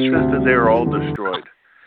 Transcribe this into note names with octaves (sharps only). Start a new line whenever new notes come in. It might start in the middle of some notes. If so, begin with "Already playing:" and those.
Already playing: C3 C4
D2
G3
E2
D3